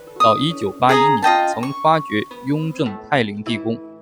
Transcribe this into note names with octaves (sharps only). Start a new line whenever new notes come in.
D#6
G#4 A#5 D#6
F4 D#5 G5 A5
C#6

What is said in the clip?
到一九八一年曾发掘雍正泰陵地宫